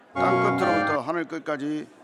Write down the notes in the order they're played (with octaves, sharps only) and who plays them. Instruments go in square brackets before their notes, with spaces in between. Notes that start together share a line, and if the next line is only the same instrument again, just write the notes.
[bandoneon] F#2 B2 C#4 F5 C#6
G#2 D5 F5 G5 F6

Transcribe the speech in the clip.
땅 끝으로부터 하늘 끝까지